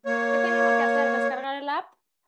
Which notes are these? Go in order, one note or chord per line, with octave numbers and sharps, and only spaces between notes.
A#3 C#5